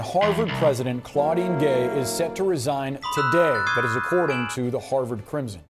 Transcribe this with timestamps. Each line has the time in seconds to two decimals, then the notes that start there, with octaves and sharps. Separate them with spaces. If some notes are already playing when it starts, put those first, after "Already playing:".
0.22 E2
0.48 C2
1.16 F#3 A#3 E4
3.02 B5 C6 D#6 B6
3.15 B5 E6 F#6 B6 E7
3.55 F#6 A6
3.67 C#6 D#6 F6 G#6 C7 D#7
4.28 G#5 D7 E7 F#7